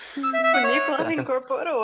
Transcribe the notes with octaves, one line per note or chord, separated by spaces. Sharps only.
E6
E5
E5
F#5
C#5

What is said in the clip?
O Nicolas que- incorporou